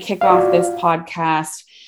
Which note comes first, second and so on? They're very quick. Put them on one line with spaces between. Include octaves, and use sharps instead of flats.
F5 D5 F#4 F4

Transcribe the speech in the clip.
kick off this podcast